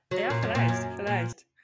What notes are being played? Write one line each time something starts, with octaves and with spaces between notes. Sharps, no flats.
F#3
A#2
F#2
A#2
F#2
A#2